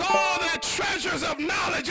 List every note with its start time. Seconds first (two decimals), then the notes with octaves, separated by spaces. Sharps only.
0.10 A4 D5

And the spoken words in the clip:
all the treasures of knowledge